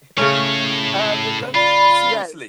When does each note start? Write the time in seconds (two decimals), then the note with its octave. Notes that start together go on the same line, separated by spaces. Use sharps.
0.17 A2 C#3 A3 C#4 C#5
1.55 F4 D5 B5